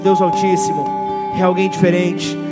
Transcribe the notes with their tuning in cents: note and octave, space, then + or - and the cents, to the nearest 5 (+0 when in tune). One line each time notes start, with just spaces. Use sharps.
G#5 +30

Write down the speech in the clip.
Deus Altíssimo, é alguém diferente,